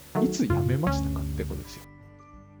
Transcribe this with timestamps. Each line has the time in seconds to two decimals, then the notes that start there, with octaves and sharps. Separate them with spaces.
0.15 D#3 F#3 A3
0.50 F#2 C#3 F#3 F4
0.87 D2 C#4